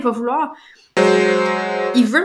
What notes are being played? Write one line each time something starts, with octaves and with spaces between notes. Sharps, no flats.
F#3 G#3 C5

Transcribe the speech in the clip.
va vouloir il veut